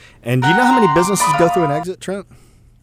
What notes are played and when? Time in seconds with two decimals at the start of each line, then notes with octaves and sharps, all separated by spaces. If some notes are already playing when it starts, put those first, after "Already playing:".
0.42 A#4 F#5 G5 A#5
0.70 A#5 C6
0.96 D6
1.20 D5 B5 C#6 D#6
1.33 F5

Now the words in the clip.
And do you know how many businesses go through an exit, Trent?